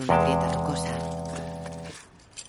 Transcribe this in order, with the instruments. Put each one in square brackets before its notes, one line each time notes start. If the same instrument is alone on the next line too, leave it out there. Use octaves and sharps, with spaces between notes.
[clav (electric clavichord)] E2 C3 G#3 G5 A5